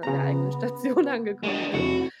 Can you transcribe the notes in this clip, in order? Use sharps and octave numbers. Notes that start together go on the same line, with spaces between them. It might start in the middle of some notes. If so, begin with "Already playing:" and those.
C#3 B3 A#5
G#3 D4
F1 E4 F#4 C#7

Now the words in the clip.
an der eigenen Station angekommen ist.